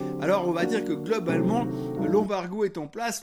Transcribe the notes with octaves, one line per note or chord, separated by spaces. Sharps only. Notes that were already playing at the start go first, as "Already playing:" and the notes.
Already playing: D3 F#3 C4 G4
F#3 A#3 D4 F#4
D2 C3 D#3 F#3 A3
G2 F#3 A3 D#4